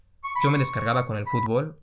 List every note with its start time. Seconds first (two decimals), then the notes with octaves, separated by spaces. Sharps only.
0.24 C#6
0.35 B5
0.46 C#6
1.27 B5